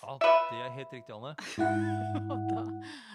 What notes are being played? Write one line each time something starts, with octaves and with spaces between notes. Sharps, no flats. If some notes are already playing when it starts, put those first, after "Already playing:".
B4 E5
G#2 E4 F#5